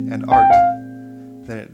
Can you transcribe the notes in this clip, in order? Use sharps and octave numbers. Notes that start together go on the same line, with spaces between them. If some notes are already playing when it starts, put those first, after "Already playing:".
Already playing: A#2 G#3 C4
G5
F5